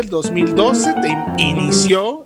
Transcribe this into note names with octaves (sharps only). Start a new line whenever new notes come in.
A3
E4
A3
A#3
G5
F#5
A#5
F2
D3
F#3
G3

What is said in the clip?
el 2012, inició